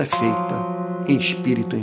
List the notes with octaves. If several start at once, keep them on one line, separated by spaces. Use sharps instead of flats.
F3 F#3 F5 C6